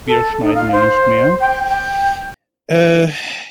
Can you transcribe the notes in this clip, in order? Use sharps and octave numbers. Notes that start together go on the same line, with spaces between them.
A4
D#4
F5
C5
G5
G5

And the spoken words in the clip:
Wir schneiden ja nicht mehr. Äh,